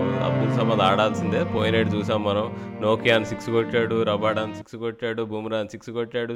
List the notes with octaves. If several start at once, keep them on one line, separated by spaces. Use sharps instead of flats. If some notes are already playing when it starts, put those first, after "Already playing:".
Already playing: C3 D#3 A3
D4
A#3
G2 F3 A3
A#2 G3
D4
G2 F3 A3
D#4